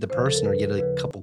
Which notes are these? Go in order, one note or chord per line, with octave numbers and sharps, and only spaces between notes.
D#2 C#3 F3 C5
A4
A#4
B4
D#2 C#3 F3 B4